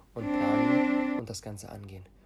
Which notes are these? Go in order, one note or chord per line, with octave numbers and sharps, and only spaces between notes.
C4 D4